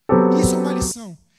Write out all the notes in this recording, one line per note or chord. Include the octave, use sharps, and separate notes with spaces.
F#3 B3 C4 G4 A4